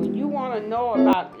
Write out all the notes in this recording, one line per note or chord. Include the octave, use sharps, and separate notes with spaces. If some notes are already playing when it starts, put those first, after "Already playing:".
Already playing: F3 G#3 B3 D#4 G4
C4 F4 A4 C#5 E5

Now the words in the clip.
When you want to know about